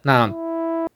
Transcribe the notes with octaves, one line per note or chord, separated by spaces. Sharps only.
E4